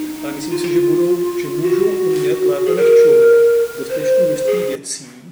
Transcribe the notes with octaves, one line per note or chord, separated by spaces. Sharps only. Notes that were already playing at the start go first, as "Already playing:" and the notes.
Already playing: D#4
F4
F#4
G#4
A#4
C5
G#4